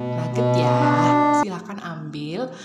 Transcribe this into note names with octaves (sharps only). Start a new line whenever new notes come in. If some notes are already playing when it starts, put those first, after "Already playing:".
Already playing: B2
B2
D4